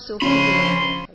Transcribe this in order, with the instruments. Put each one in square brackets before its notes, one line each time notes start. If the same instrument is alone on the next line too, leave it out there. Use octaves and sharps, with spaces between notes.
[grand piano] C#3 C#4 [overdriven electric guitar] F3 B5 [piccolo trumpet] C6